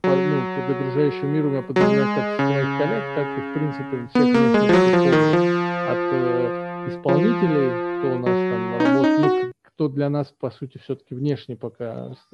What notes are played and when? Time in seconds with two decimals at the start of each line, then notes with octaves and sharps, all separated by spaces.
0.04 F#3
1.76 F#3
1.81 G#3
2.39 C#3
4.15 B3
4.34 A#3
4.54 G#3
4.69 F3
4.73 F#3
4.93 F3
5.12 D#3
5.33 F3
7.09 F3
8.26 F#3
8.80 D#4
8.85 C#4
9.04 D#4
9.23 F#4